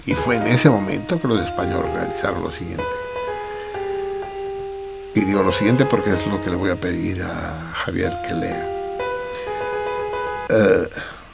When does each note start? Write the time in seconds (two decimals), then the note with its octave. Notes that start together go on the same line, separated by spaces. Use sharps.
0.11 B4
0.17 G#4
0.26 G4
0.34 F4
0.41 D#4
1.36 F4
1.60 G4
1.84 G#4
2.78 B4
3.16 B4
3.27 G#4
3.74 G4
4.22 G4
5.17 G#4
5.34 C5
5.44 C5
5.49 B4
5.66 G#4
5.82 G#4
6.13 D#4
8.03 F4
8.52 G4
8.99 B4
9.47 G#4
9.60 B4
9.73 G#4
9.86 B4
9.99 G#4
10.13 B4
10.26 G#4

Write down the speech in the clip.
Y fue en ese momento que los españoles realizaron lo siguiente. y digo lo siguiente porque es lo que le voy a pedir a Javier que lea. Eh,